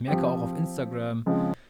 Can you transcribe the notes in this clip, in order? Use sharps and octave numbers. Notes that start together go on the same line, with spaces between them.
F3 C4 G4
C#3 F3 G#3 C4